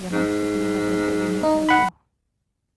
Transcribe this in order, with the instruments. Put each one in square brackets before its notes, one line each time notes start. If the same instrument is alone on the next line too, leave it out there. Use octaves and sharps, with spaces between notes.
[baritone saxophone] G#2
[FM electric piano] D#4
[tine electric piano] F#5 B5